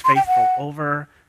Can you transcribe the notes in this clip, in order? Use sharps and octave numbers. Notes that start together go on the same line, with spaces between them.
C6
G5
F#5